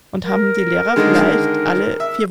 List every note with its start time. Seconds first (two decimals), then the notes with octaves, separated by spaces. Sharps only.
0.24 A#4
0.96 D3 D#3 G#3
2.00 E5